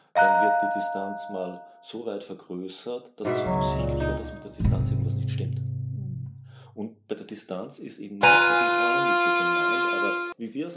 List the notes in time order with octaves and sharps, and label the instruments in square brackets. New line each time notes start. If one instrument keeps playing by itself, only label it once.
[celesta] D#5 F5 A#5 F#6
[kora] G#2 B2 E5
[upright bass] C#2 [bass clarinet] F#3
[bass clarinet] A#2
[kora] D#4
[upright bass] G#2 C3
[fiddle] F4 [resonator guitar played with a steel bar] B4 G#5 A#5